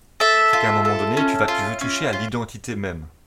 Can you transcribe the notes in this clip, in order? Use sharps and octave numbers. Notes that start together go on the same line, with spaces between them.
A4 E5
F4
A4
C#4
F4
C#4
F4